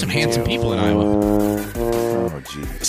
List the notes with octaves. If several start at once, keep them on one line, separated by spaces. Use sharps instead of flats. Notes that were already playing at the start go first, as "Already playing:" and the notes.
A#2
A#2
G#2
A#2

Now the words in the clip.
Some handsome people in Iowa. Oh, geez.